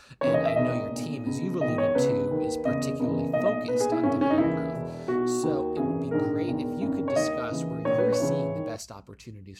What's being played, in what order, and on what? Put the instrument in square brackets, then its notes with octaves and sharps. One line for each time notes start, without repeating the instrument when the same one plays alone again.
[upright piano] D#2 C#3 E3 C#5
D#5
E5
E1 E2 D#3 D#5
A#2
B1
C#2 B2
E1 E2 D#3 D#5
C#5
C#2 B2 B4
D#2 D#3
F#1 E2 C#3 D#5
F#1 E2 C#3 E3
B1 A#2 D#5
D#5
B1 A#2 B4
G#4
E4
G#1 F#2 C#3 C#4
C#4
D#4
D#2 C#3 E3 E4
E1 E2 B2
B1 B2 F#4
D#2 D#3
G#1 F#2 E3 G#4
A#1 G#2 D#3 A#4
E1 E2 D#3
G#1 F#2 D#3
C#5
D#2 D#3 D#5
D#2 C#3 E3
A#1 A#2 C#5
B4
C#5
C#2 C#3 E3
D#3